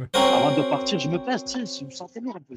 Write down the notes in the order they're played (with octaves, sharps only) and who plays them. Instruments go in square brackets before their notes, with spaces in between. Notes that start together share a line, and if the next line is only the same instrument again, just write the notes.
[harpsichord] C4 C#4 F#4 A#4 C5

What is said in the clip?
Avant de partir, je me pèse, tu sais, je me sentais lourd un peu.